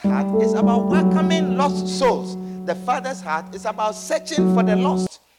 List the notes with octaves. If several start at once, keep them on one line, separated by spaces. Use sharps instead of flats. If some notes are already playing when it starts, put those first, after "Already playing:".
G3
A3
G3
F#3
F#3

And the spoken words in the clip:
heart is about welcoming lost souls. The father's heart is about searching for the lost.